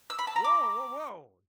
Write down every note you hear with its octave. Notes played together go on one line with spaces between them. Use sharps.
E6
B5
A5
A#5
D6